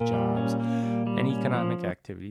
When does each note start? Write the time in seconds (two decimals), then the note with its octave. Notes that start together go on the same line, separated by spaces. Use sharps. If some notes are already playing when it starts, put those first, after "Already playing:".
Already playing: A#2
0.14 G3
0.37 C#4
0.60 A#3
0.83 G3
1.07 G3
1.30 C#4
1.54 F3